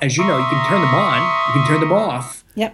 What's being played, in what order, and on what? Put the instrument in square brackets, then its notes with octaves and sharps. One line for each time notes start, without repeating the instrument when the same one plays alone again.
[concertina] E5 A#5 C6 C#6 D#6